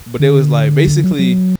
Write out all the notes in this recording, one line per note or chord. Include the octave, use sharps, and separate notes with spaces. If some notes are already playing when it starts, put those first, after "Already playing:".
D3
F#3
F#3